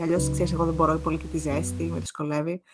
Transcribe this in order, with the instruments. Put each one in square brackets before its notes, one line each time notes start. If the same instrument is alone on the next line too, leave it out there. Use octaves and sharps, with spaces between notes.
[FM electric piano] C#2 C#3 F#3 D#4 B4
F#2 F#3 B3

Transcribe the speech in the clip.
Αλλιώς, ξέρεις, εγώ δεν μπορώ πολύ και τη ζέστη, με δυσκολεύει.